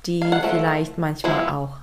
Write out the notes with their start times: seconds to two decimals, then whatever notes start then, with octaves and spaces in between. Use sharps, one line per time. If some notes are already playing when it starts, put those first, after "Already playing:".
0.22 F5
0.32 F#5
0.43 F3 A3
1.24 F3 G#3 B3 E4